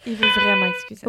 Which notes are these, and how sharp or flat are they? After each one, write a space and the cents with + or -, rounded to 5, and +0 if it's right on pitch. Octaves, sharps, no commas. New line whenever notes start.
B4 +15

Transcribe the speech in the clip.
Il veut vraiment que tu cuisines.